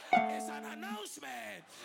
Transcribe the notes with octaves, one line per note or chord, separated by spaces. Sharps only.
A3 F5 F#5